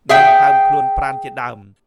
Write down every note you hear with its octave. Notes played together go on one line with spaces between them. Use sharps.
G#4 E5 G5